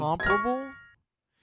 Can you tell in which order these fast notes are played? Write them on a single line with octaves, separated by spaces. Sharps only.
G#6 A#6 F6 C#6